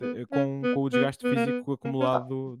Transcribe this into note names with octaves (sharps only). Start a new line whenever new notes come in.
B3
C#4
B3
B3
B3
A#3
B3
A#3
C#4